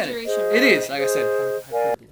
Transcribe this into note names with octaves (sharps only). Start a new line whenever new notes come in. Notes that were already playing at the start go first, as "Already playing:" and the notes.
G#4 C5 D#5
G#4 C5 D#5
A#4 D5 F5 G#5